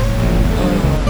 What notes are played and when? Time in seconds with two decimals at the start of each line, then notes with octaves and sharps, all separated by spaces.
0.17 A#1
0.44 E2
0.59 G2
0.83 C#2